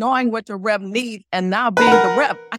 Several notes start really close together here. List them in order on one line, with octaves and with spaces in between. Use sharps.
B4 A#5 F#5 A#4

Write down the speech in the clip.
knowing what the rep needs and now being the rep, I